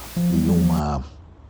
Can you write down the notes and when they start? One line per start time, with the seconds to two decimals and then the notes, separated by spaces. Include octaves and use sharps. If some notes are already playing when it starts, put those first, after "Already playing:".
0.16 F3
0.34 G3
0.48 G3
0.52 F3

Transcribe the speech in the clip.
e uma